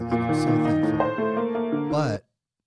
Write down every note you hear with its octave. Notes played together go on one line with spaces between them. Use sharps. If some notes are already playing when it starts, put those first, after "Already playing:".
Already playing: A#2
A#2
D#3
D#3
D#4
A2
C5
A3
A#3
A#3
D3
D3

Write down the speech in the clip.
of it. I'm so thankful. But